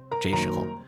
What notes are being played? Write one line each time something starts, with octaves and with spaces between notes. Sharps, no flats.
A#4 A#5
F#1 F#2 D#3 F#3 A#4 A#5